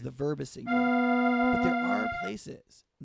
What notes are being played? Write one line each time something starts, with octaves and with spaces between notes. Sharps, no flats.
B3 F5